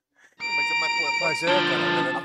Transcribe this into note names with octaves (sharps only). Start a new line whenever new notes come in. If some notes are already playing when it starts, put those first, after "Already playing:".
A#5 D7
D3 F3 A5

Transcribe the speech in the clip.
Mas, mas pô, é foda Mas é, cara, a galera A não...